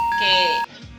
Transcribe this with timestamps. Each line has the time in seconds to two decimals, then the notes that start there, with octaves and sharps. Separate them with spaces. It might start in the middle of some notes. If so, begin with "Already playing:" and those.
Already playing: A#5
0.12 G#6
0.33 A#5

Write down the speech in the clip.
que